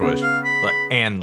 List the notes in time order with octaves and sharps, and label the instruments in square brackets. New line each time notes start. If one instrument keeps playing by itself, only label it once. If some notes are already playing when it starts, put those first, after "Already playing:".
[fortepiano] C#3 B3
[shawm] F5
B5
B5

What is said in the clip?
was like, and